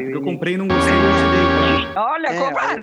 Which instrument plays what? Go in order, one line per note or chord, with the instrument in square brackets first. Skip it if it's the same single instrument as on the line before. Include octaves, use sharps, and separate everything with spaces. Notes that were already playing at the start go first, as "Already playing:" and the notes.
[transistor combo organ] E2 A#3 C#4 G4 C#5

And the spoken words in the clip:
Foi porque eu comprei e não gostei e é, eu te dei, cara. Gente... Olha, é, compra, eu...